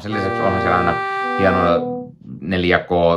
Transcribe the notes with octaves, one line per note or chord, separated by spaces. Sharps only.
A#2 G4
B3